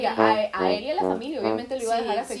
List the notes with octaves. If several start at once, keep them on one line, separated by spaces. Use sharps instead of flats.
A2
F#2
F#2
A2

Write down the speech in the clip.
Y a, a él y a la familia, obviamente lo iba a Sí, dejar sí,